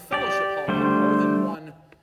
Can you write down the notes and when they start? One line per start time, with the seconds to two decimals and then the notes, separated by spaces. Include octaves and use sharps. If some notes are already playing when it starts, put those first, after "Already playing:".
0.13 G4 D5
0.68 D3 G3 A3 C5